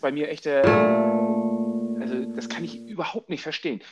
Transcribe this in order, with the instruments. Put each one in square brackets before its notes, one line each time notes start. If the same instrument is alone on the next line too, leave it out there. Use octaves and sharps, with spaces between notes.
[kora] A#2 A3